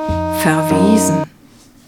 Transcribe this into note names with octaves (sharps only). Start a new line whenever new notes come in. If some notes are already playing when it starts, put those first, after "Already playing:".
Already playing: D#4
F2
F#2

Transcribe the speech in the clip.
verwesen.